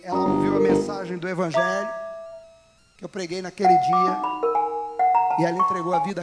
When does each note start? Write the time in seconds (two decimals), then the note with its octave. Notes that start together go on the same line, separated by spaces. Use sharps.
0.12 F#2 A#5 D#6
0.25 G1
0.55 A4 A#4
0.68 G1
1.54 E5 A#5 D6 G#6
3.65 F#5
3.93 D6
4.08 D#4
4.24 B5
4.43 A#4
4.55 G#5
4.99 F#5
5.15 A#5
5.31 A5
5.59 C#6
5.93 G#5